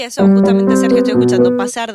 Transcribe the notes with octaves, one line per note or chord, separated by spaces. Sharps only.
G3
G3
C4
B3
B2
B3